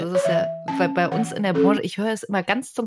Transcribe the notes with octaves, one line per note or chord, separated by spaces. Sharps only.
C#5
E3 E5
C#4 A5
E3 F#5
C#4 A4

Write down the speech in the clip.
das ist ja bei, bei uns in der Branche, ich höre es immer ganz zum